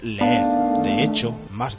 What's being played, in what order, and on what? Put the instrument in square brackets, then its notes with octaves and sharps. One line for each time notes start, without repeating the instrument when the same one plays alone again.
[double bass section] D#3 A3 [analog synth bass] B3 [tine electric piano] D4 [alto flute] F5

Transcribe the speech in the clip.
leer de hecho, más